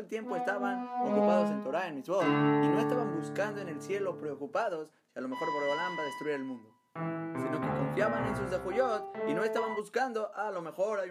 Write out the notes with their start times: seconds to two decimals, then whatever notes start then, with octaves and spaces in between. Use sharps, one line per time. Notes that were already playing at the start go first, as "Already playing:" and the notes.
0.23 B3
0.59 B3
1.02 G#3
2.20 A2 D3
5.33 B5
6.95 E3
7.35 C3
7.62 D2
7.99 A#2
8.18 C2
8.71 G4
9.14 A3
9.57 B5